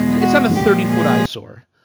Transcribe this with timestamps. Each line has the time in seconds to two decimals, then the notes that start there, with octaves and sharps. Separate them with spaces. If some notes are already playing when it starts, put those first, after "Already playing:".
Already playing: E2 B2 G#3
0.21 F#4
0.56 A#2 F3 G#3 G4
0.91 G#4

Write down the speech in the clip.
It's not a thirty foot eyesore.